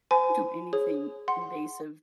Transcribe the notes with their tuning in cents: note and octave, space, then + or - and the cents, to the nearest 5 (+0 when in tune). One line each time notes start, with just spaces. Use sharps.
C5 -30 G#5 +25 C6 -45
G#4 +0 C#5 -20
F#5 +0 C6 +0